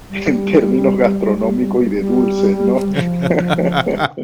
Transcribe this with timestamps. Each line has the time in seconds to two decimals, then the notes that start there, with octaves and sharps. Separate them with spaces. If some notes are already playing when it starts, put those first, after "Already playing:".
0.10 G3
1.99 G3
2.93 F3
3.87 G3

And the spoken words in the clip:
en términos gastronómicos y de dulces, ¿no?